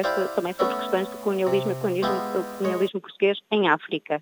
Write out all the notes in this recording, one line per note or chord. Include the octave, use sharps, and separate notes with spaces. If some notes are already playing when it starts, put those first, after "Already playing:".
E4 G4 C5 D5 F5
A3 B3 C#4 E5
C3
G#3 B3 F4 G4 E5
G#3 C#5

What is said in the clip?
esta, também sobre questões do colonialismo e colonialismo, colonialismo português em África.